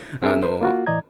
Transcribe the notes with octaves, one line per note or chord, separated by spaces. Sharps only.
C4 G#4 A#4 E5
B4 C5
A#3 F4 F#4
A2 E3 D5 D#5 A#5 G#6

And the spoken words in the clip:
あの